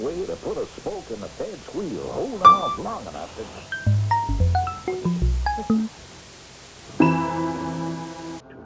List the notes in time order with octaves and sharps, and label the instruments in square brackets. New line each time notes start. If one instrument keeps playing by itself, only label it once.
[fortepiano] D6
[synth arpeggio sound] G6
G#2
A#5
G1
F2
F#5
E6
F#4
F3
B1
G#5
A3
[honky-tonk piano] F2 E3 A#5 B5 E7